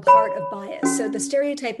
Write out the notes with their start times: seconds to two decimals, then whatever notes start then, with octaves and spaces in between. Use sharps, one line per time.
0.07 C#5 B5
0.83 C#4 F#4